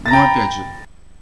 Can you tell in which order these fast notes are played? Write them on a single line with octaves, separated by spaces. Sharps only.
A6 A#6 A#5 G5 B5